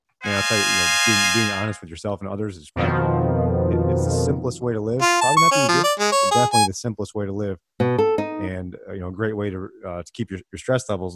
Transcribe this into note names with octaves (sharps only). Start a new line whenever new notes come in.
C5 D#5 F5 G#5
F2 B2 D#3 F3
F4
A5
C#6
C#4
F3
D5
G#3
C#5
G#4
G#5
B2
A4
D#4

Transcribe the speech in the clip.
man, I'll tell you, you know, just being being honest with yourself and others is probably the, it, it's the simplest way to live. Probably not the easiest, but definitely the simplest way to live and uh, you know a great way to uh, to keep your, your stress levels